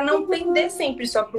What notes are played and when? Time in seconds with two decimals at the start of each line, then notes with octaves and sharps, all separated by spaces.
0.11 G4
0.28 F#4
0.45 F4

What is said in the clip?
não pender sempre só para